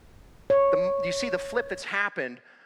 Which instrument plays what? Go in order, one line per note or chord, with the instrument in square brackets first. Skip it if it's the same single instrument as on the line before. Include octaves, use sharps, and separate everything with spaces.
[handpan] C#5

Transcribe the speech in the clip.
the, you see the flip that's happened.